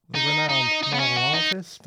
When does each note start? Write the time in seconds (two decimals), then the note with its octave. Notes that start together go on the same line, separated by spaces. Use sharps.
0.15 D#4
0.49 D#4
0.83 D#4
0.94 B3
1.00 C#4
1.17 F#4
1.34 D#4